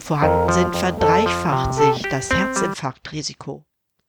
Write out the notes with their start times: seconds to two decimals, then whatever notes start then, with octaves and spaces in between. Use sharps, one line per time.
0.22 F2 A#4
0.48 F3
0.74 F2
1.00 F2 A4
1.26 F3
1.52 C3
1.78 G4 A4
2.04 G4
2.31 C4
2.56 G3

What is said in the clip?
vorhanden sind, verdreifacht sich das Herzinfarktrisiko.